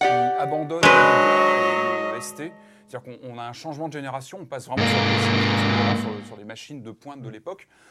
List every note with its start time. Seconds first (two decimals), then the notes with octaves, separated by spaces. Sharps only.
0.01 G4 D5 F#5
0.83 F#3 G#3 D4 B4 C5 D#5
4.77 G#2 A#3